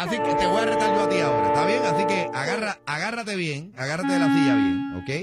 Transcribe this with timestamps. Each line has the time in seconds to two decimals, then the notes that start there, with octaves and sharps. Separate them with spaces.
0.17 A#2 D4 A4
4.03 C#4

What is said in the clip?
Así que te voy a retar yo a ti ahora, ¿está bien? Así que agarra, agárrate bien, agárrate de la silla bien, ¿ok?